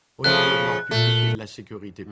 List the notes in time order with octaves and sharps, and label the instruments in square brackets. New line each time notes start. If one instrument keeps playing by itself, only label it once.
[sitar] C#3 F3 A3 [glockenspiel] F#6
[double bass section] A#2 [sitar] A3